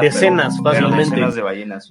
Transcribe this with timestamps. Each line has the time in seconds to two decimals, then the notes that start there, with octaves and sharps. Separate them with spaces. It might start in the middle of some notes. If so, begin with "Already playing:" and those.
Already playing: G#5
0.09 F#3 A3 C#4
0.26 C3 A5
0.42 E3 G3 C4
0.59 C3
0.75 E3 G3 C4
0.91 D3 A#5
1.08 F3 A3 C#4